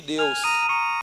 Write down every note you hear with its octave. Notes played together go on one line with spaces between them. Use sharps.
G#5 F6 F7
A#5 D#6 D#7
D#7
A#5 C#6 C#7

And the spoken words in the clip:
Deus.